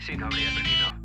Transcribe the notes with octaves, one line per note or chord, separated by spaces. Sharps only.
C#2 C#4
C4
C3 E4